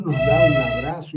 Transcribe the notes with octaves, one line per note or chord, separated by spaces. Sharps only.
B1 E5